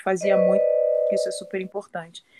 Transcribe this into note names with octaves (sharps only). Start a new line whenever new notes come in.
B4 C5 D5 D#5